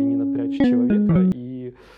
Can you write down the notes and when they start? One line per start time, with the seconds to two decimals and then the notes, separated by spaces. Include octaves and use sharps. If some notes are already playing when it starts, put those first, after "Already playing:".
Already playing: C#4
0.60 C#4
0.64 B3
0.90 G#3
1.09 E3
1.15 F#3